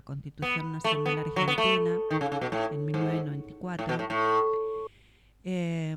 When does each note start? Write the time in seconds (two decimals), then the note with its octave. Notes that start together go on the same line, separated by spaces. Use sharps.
0.42 B3
0.84 A3
1.06 B3
1.36 F#3
1.48 B3
1.58 A3
2.10 D#3
2.21 C#3
2.32 C#3
2.41 B2
2.52 A2
2.94 G#2
3.79 A2
3.89 B2
3.99 A2
4.10 A2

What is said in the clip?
Constitución Nacional Argentina en 1994. Eh,